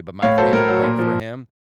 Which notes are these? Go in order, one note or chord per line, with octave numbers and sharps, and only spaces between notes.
A2 C#5 F5
F#3 A4 C5
A2 A#4
F#3
A#2
F3